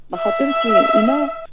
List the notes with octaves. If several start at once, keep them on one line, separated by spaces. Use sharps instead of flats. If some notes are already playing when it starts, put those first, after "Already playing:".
E5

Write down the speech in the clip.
به خاطر که اینا